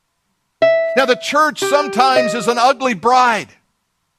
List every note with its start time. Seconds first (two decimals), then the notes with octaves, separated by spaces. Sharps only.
0.62 E5
1.62 G4
2.16 D#5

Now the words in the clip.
Now, the church sometimes is an ugly bride.